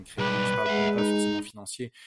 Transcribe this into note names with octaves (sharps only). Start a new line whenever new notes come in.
B1 G3 B4
G#3 E5 F#5
D#4